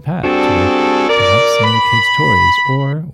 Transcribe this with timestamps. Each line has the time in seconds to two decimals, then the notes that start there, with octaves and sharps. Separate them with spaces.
0.24 G3 C4 D4 F#4 G#4 A4
1.09 A#4 D5
1.64 B5